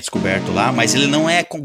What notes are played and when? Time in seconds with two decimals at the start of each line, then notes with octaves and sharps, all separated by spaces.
0.15 C3 F#3 A3 D#4